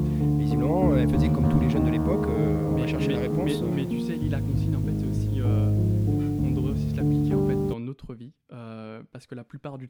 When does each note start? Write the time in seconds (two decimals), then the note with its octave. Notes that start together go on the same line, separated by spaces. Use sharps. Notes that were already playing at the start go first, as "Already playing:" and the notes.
Already playing: D2 F3
0.20 D3
0.51 D3
0.82 D2
1.13 D#2
1.43 D#2
1.75 D#3
2.05 G#3
2.36 D#3
2.68 D#3
2.98 G#3
3.30 D#3
3.60 F3
3.91 A#3
4.21 G#1
4.53 G#1
4.84 G#2
5.15 G#1
5.45 G#2
5.76 F3
6.07 D3
6.38 D2
6.69 D2
7.00 D3
7.31 G3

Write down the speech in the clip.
Mais visiblement, elle faisait comme tous les jeunes de l'époque, euh, on va chercher la réponse. Mais, euh. tu sais, lis la consigne, en fait, c'est aussi. on devrait aussi se l'appliquer en fait dans notre vie, parce que la plupart du